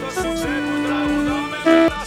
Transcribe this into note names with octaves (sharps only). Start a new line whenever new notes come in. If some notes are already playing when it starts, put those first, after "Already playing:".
F#4
E4
D4
E4